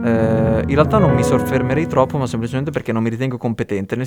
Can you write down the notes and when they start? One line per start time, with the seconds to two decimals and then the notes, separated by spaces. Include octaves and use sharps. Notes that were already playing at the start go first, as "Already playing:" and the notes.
Already playing: F#2 A#3 A#4
0.15 C#3 E3
0.46 E2
0.77 C#3 E3
0.99 C#5
1.09 G#2 B3 B4
1.40 E3
1.72 E2